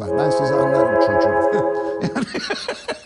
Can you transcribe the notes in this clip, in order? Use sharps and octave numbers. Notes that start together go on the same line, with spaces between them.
E4 G#4 C5 C#5